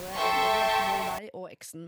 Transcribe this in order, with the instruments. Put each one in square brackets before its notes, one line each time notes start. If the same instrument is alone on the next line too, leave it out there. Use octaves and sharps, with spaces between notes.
[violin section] A4 E5 G5 A5 C6 C#6